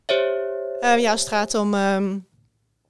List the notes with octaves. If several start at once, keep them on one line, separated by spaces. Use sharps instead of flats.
G4 C5 C#5 E5